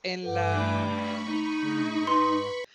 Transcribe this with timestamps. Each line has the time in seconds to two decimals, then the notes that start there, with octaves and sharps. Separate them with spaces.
0.22 G2 A4 B4 F#5 G5 D6
0.55 A3 D4 B4
0.86 B5 C#6
1.28 D#4
1.62 A3 D4 G#4
2.07 B4 C6